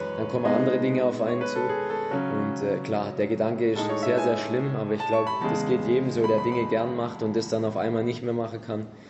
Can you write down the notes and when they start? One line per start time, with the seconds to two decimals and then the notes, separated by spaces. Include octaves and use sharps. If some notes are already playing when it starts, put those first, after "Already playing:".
Already playing: F#2 E3 G#3 B4 C#5
0.45 B2 G#3 B3 D#4 D#5
1.27 C#5
1.41 B4
1.55 A4
1.69 G#4
1.90 A4
2.11 C#3 F#3 C#4
3.76 A2 G#3 D#4 A4
3.89 C#5
4.03 E5
4.18 G#5
5.00 A5
5.13 C#6
5.27 B5
5.41 E2 C#3 G#3 A5
6.24 B5
6.38 B5
6.52 B5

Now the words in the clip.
dann kommen andere Dinge auf einen zu. Und äh, klar, der Gedanke ist sehr, sehr schlimm, aber ich glaube, das geht jedem so, der Dinge gern macht und das dann auf einmal nicht mehr machen kann.